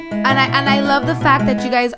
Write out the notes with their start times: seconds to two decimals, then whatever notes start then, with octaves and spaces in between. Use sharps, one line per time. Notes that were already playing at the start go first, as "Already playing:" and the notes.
Already playing: E4
0.11 G#3
0.29 B2 E4
0.48 B2
0.66 G#3
0.85 B3
1.03 B2
1.21 B2
1.39 G#3
1.58 B3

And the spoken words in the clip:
and I and I love the fact that you guys